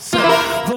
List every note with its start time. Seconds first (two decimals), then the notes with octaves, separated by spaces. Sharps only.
0.13 F4
0.18 A#3
0.24 E4
0.29 A#4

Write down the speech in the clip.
said the